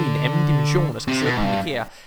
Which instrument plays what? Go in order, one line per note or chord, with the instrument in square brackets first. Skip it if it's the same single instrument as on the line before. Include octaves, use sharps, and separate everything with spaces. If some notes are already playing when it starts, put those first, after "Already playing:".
Already playing: [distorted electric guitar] D3
C3
B2
G#2
G2